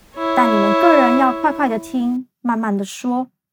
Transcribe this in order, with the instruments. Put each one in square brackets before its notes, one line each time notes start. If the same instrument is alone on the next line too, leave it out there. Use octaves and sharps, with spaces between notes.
[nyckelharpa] E4 C#5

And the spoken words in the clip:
但你们个人要快快的听，慢慢的说，